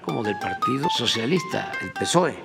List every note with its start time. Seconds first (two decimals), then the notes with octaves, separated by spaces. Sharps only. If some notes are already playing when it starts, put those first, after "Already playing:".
0.09 D6
0.25 G#5
0.41 G5
0.62 D#6
0.83 A5
0.95 D5
1.15 C#6
1.36 C6
1.52 G4
1.73 C5
1.96 G4